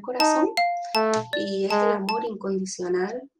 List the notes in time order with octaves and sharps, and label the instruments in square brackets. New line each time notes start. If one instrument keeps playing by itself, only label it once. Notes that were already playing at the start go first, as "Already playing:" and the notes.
[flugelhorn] D#4 [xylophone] A5
[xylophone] F5
[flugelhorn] A3 [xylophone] A5
[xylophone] D5
[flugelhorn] G#3 [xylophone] A5
[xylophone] A5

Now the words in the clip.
corazón y es el amor incondicional